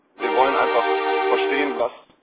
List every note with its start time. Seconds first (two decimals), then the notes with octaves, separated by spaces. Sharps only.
0.20 D#4 G4 A#4 F5 G5 A5